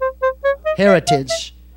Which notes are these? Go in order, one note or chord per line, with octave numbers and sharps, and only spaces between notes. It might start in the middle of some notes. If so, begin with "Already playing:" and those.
C5
C5
C#5
D#5
E5
F5
E5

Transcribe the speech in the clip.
heritage